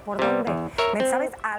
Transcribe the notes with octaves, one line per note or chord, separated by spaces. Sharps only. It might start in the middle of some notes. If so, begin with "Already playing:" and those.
C3 G3
E2
A#4 C#5 E5
C4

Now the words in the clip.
por dónde. Sabes a